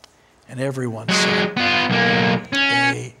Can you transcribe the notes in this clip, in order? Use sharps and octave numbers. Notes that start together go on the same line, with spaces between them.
F#3 G#3
B3 F4
B1 A#3
C#4